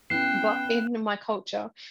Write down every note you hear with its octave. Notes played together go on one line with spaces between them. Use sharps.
B3 C#4 E4 G5 F#6 C7 E7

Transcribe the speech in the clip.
But in my culture,